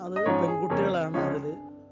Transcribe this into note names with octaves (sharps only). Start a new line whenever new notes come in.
D#5
G#2 F3 C#4 C#5
G#4
F2 C#3 A#3 C#4
C#2 C#3 F3 G#3 C#4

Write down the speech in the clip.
അത് പെൺകുട്ടികളാണ് അതിൽ